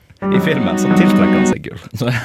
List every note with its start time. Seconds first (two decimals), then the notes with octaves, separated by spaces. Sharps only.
0.22 G3
0.34 F#3 G3 B3 D#4 F#4
0.91 F#3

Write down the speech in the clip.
i filmen så tiltrekker han seg gull.